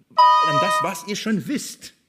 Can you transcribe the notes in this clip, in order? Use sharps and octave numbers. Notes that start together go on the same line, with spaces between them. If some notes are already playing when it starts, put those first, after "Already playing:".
D#5 B5